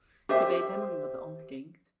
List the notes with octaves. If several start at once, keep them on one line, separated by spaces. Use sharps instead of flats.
G4 C5 E5